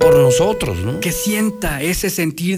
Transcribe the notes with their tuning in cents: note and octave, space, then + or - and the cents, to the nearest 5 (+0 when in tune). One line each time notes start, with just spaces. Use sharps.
B4 +0